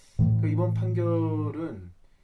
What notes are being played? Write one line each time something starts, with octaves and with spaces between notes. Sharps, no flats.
A2 E3 A3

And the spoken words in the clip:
그 이번 판결은